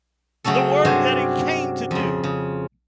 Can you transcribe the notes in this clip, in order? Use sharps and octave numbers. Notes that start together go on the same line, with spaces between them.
C#3 F#3 A3 C#4 A4
G2 C3 F#3 C#4 C5 G#5
F2 C#3
C#3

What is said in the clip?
The work that he came to do.